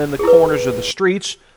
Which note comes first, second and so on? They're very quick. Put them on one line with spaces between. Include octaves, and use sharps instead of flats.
G#4 E4 B4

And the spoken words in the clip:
in the corners of the streets,